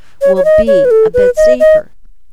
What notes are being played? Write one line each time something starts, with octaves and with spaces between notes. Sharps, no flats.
C#5
C#5
D#5
C#5
B4
A4
B4
D#5
D#5